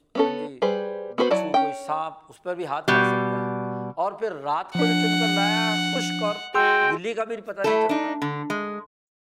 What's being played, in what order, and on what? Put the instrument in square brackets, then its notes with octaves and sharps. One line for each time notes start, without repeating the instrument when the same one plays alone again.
[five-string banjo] B3 C#4 A4
G3 G#4 B4 C5
B3 F#4 B4 C5
F#3 E4 D5 F#5 A5
C#4 G5
[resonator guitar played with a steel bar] B2 G3
[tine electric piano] F3 D4 [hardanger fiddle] F#5
[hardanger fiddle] G#3 F#4 [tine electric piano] G#4 C6 E6 [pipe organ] G5
[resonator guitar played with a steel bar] A3 E4 A4
D4 D#4
D3
G#3